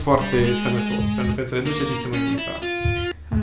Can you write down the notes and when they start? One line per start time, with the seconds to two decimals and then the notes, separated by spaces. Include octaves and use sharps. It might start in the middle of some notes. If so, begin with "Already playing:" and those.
0.20 G3
0.45 G#3
1.66 A#3
2.13 C#4
2.38 E4
2.62 F4